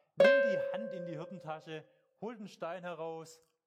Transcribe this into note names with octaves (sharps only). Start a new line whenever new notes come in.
C5 C#5